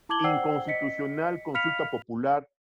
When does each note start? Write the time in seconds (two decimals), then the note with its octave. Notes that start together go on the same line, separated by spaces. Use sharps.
0.09 E4 A5 D6 G#6 F#7 G7
0.24 C5 D5 F#5 G5 E6 C7
0.68 D#5 B6 C#7
1.54 F5 B5 F6 B6 C#7 F7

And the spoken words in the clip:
inconstitucional consulta popular